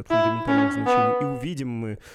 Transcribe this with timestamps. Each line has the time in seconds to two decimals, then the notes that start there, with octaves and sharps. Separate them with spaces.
0.11 E4
0.48 C#4
0.86 B3